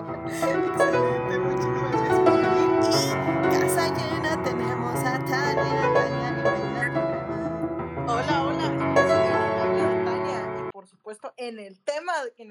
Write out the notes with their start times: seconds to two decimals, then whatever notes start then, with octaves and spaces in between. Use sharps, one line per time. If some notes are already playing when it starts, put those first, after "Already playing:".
Already playing: A2 E3
0.08 E2
0.25 E2
0.42 E3 E4
0.54 F#4
0.59 E3
0.67 F#4
0.75 E2 C#5
0.93 B2 B4
1.09 C#2
1.26 F#3
1.42 C#2
1.60 B2
1.76 C#2
1.92 E3 A4
2.10 A2 F#4
2.26 A2 E4
2.43 E3 F#4
2.60 E3
2.77 A2
2.93 C#3
3.10 F#2
3.27 E3
3.43 F#2 F#4
3.60 C#3
3.77 F#2
3.93 B2
4.11 E2
4.28 F#3
4.45 E2
4.61 B2
4.78 E2
4.94 C#3
5.12 E2
5.28 F#3
5.44 E2 A4
5.57 C#3 C#5
5.70 A4
5.79 E2 B4
5.95 C#3 C#5
6.11 C#2
6.29 E3
6.45 C#2 C#5
6.62 C#3
6.78 C#2
6.95 E3 E5
7.12 E2
7.29 E2
7.45 E3
7.63 E3
7.79 E2
7.96 C#3
8.13 F#2
8.29 E3
8.46 F#2
8.63 C#3
8.80 F#2
8.96 F#3 C#5
9.09 A2 E5
9.30 A2 A4
9.47 F#3
9.64 F#3
9.80 A2